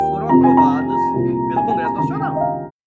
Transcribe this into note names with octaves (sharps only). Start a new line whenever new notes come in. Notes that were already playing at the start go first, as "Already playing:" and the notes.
Already playing: D#2 D#3 G5
F2 C3 F3 A#5
G#5
A#5
C2 A#2 F3
G#5
G#5
A#5
C#2 C3 D#3 A#5
G5
D#5
F5